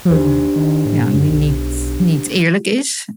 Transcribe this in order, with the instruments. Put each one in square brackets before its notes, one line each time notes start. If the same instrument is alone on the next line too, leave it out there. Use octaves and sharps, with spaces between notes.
[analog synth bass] D#2 [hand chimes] D4 G4 C5
[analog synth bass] D#3
A2
F#2
B1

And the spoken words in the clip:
Mhm. ja, niet, niet, eerlijk is.